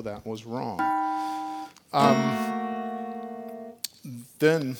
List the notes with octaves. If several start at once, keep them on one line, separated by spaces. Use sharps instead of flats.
D#4 G5 B5 F6
A3 A#3 F#4